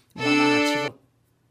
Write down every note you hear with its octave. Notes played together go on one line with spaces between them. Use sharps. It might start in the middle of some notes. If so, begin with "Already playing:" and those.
D4 A4 E6